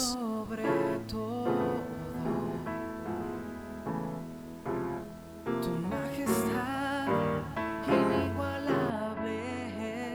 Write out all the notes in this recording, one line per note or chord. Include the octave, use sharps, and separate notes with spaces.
C#3 F3 A3 C#4 E4
C#3 F3 A3 C4 F4
D2 C3 F3 G#3
G#2 F3 G#3
C#3 E3 A3
C#2 C3 F3
C3 F3 A#3
A2 F#3 A#3
G2 D#3 G3 A#3
C#2 C3 F3 G#3 C4
C3 D#3 G#3 C#4 F4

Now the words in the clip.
Sobre todo, tu majestad inigualable.